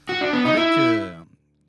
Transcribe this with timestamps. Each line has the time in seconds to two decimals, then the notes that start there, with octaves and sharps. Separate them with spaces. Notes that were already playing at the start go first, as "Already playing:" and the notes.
0.09 F#4
0.21 D4
0.33 B3
0.45 D#4
0.57 E4